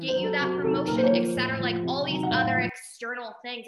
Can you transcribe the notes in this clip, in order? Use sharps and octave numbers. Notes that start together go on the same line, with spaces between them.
C5
F#3
A4
C3 F#4
D#3 F#3 A4
A#2 A#4
C5
C#5
F3
A2
F3
C3
D#3 F#3
F#5
A2 F5
F3